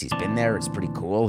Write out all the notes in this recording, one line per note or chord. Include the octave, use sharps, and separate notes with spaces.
D2 A#2 E3 C4 D5 A5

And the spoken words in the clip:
He's been there. It's pretty cool.